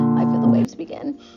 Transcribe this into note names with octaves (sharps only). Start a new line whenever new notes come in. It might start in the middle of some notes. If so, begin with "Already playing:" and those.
Already playing: A#2 D3
A#2